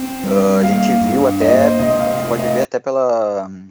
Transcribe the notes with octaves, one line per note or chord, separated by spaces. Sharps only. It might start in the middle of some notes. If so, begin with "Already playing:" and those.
Already playing: C4
G3
A#3 F5
G2
A#3 D#5
C5
C3 D#5
F5
A3 F5
D#5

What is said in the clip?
Uh, a gente viu até, a gente pode ver até pela,